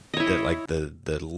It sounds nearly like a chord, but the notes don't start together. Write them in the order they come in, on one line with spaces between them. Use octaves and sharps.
D#5 C#5 E4